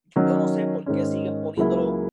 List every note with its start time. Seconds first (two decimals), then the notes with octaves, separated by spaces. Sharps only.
0.16 D#3 F#3 C#4
0.86 G#2 D#3 G#3 C#4
1.57 C#2 C#3 F#3 A#3 E4